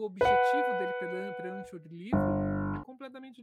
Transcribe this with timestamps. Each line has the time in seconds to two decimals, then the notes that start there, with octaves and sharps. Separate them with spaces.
0.21 B4 F#5
2.13 G1